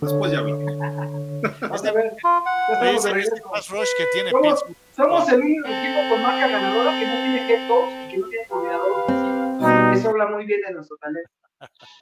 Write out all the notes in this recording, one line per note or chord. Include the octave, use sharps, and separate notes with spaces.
D3 C#5
F4
F#5
B4
C4 A4
G4 B4 F5
C4
B2 G3 D#4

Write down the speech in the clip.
Después ya hablamos. Vamos a ver. Ya estamos de ese, ese regreso. pass rush que tiene Somos, somos el único equipo con marca ganadora que no tiene head coach y que no tiene coordinador ofensivo. Eso habla muy bien de nuestro talento.